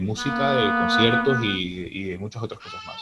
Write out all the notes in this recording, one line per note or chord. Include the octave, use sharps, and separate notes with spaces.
A#3 B3